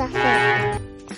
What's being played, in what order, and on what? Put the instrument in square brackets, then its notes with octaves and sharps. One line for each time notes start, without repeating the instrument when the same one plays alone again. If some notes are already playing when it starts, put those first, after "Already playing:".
[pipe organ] B2 [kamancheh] G#4